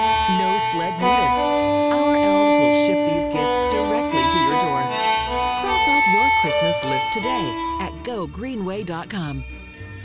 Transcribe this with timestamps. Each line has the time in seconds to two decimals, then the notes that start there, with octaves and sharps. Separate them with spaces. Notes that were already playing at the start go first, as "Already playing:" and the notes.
Already playing: A3
0.99 B3
1.38 D4
3.33 B3
3.72 D4
4.11 E4
4.50 B3
4.89 A3
5.28 B3
5.67 A4
6.45 D5
6.84 A4
7.23 E4